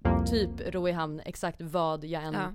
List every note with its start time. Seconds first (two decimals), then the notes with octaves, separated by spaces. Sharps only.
0.05 C2 F2 A#3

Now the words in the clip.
typ ro i hamn exakt vad jag än Ja.